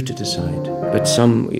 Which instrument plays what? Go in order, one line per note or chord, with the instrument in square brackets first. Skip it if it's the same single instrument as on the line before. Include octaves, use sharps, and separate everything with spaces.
[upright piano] F4
F3
D3
C4
F4
[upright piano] F3 [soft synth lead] D#5
[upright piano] D3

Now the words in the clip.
to decide, but some